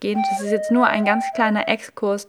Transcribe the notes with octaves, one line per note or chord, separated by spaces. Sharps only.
G5
C#5
D#5
E5
G5
E5
D#5
E5